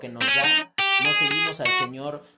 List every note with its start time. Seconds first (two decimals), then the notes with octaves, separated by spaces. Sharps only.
0.21 C4
0.27 C#4
0.44 D#4
0.79 G4
1.05 G#4
1.31 G#4
1.66 F#4